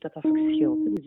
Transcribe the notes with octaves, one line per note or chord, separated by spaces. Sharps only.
D#4